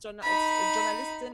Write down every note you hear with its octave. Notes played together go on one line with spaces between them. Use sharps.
D#4 B5